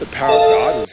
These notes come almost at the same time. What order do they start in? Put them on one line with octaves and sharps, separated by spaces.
A5 F5 A4 D#5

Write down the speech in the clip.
the power of God was